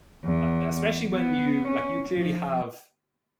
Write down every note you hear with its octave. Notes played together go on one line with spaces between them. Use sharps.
E2
B3
C#4
F3